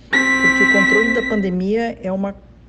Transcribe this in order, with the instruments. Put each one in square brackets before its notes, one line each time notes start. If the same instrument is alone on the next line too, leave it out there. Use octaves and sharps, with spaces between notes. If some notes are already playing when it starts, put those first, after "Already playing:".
[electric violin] C4 B6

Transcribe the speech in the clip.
porque o controle da pandemia é uma